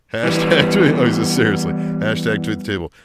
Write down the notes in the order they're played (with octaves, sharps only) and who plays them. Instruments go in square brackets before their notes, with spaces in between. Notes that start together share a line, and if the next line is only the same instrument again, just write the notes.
[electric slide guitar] E3 G3 B3